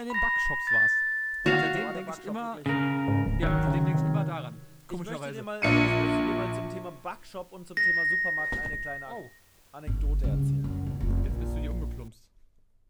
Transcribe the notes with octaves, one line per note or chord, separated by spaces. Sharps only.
B5 A#6
A6
F#4 F5
C#3 A#4
G#2
D1
G#1 D#3 F#3
C#3
C3
A#1 C#7 D#7
A#6
G1
C#3 G3
F#2
D#2
F1 F4
A#1